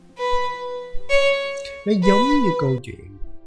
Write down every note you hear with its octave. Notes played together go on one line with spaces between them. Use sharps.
B4
C#5
B4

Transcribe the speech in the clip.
Nó giống như câu chuyện